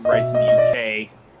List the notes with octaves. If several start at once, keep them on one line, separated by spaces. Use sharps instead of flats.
D#5
B2 E5
D#5
D#5
D5